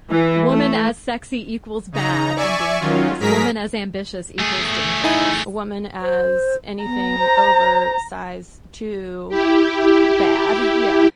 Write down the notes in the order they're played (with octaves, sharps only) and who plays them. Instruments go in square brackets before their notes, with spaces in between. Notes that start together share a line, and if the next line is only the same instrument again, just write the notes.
[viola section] E3
A3
[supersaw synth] C#3 D#4 A#5
D5 E5 G#5 C#6
D#3 F#3 C#4 F4
G#2 F#3 G#4 A#4 A#5 B6
[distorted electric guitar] A3 G#4
[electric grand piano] D#4 E4 G#5
[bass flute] C5
[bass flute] B3 [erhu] A#5
[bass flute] C5
[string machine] E4 G4